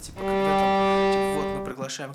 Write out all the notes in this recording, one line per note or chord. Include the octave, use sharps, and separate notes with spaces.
G3 G4